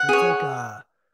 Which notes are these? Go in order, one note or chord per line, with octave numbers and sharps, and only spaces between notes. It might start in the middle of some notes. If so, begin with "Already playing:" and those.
Already playing: F#5
G#4 C#5